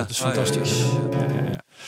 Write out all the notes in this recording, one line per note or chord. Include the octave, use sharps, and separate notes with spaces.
F3
D3
C#3 F3 G#3
F#3 A3
B2 D3 F#3
C#3 F3
C#3
F2 C#3
B2
F#2
B3